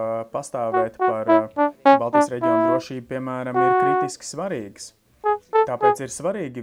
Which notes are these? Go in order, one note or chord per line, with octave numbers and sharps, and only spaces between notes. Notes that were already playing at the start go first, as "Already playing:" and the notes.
F#4
F#4
E4
D4
C#4
D4
E4
F#4
G#4
A4
G#4